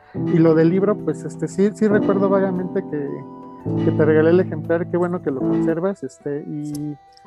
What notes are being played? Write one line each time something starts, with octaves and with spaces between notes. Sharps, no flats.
C3 E3 G3
C3 F3 B3 D4
A2 E3 A3 D4
E3 A3 E4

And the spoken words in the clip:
Y lo del libro, pues este, sí, sí recuerdo vagamente que, te regalé el ejemplar, qué bueno que lo conservas, este, y